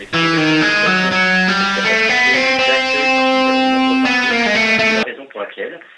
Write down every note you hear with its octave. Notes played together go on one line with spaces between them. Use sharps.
E3
D#3
G#3
F#3
F#3
G3
A3
B3
C4
C4
B3
A#3
G#3
A3
A3